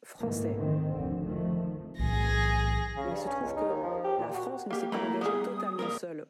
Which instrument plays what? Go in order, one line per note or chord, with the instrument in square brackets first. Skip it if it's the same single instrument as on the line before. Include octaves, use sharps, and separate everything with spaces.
[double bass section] G#2 B2 D#3 E3 A3 A#3
D#3 C4
F1 D2 D3
D#3 F3 A3
[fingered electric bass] B1 A2 E3 [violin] G#4 A#6
[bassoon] C#3
G2
C#4
C#2
D#4
D#2
F3
G4
A#2
F#4
[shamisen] A#3 G4 [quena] G5
[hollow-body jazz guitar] A3 A#3 E4 [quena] A#5 [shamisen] B5
[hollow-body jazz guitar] G3 [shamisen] B3 G#4 [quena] D#6
[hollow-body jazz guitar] G3 A#3 A#4